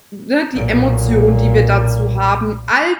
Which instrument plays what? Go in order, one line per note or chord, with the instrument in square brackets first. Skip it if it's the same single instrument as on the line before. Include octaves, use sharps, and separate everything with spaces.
[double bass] B1 A#2